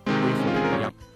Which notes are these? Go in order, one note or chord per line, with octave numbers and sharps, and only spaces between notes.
C3 D#3 G#3 C4
C#4
F4
G#4
A#4
A#2 G3 C#5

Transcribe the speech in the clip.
恢复了原样。